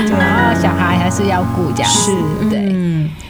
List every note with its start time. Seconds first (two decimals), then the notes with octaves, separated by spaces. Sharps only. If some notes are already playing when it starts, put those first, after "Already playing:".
Already playing: G#3 G#6 B6
0.12 F#2
0.20 G#6 B6
0.38 E3 F#6 A#6
0.64 F#2
0.90 A#2
1.17 A#2
1.43 A#2
1.68 A#2
1.77 G#5
1.86 A#5
1.95 G#3 G#5 B5
2.20 G#3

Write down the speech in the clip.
然后小孩还是要顾，这样是，对，嗯，